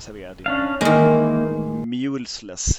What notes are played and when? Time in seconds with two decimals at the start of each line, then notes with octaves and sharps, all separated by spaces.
0.46 C#4 D4 F5
0.81 D#3 E3 G#3 A#3 D#4